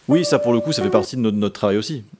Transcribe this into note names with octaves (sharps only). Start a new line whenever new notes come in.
D5
F#4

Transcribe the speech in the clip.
Oui, ça pour le coup, ça fait partie de notre, notre travail aussi.